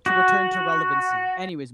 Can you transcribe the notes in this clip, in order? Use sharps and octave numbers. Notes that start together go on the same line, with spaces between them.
F#4